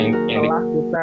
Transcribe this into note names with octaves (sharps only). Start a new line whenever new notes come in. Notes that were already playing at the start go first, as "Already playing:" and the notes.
Already playing: D#3 F#3 A#3 D#4 G#4
F#4 A#4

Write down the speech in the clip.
yang, yang di, setelah kita